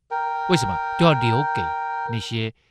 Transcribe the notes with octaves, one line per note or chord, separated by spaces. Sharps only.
A#4 G5